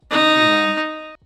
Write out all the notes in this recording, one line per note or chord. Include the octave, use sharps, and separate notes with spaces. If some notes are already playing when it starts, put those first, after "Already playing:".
D#4